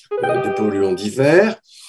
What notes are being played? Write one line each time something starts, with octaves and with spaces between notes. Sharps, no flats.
G#4
B4
G5
D#5
G4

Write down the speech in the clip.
de polluants divers,